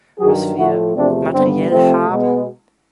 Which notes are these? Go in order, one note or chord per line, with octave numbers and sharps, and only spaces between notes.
G2 D#3 F#3 F#4 G#4
A2 F3 A3 E4 F#4
E2 C3 F3 A3 C4 D4
G2 D3 G3 B3 C4
C3 F3 A3 C4
B2 G#3 B3